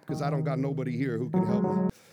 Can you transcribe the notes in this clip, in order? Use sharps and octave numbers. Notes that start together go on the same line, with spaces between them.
D#3
F#3
G#3
F#3